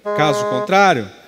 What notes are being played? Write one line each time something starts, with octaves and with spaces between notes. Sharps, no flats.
G#3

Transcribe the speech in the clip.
Caso contrário,